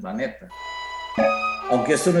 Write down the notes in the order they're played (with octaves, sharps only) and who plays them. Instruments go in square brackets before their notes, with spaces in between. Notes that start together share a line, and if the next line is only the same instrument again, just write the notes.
[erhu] B5
[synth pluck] A3 C#5 F#5 [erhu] D#6
[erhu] G4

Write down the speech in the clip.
planeta. Aunque esto no